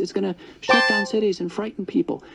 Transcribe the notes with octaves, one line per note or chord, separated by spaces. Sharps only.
C5 G5 A5 D6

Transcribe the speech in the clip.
It's going to shut down cities and frighten people.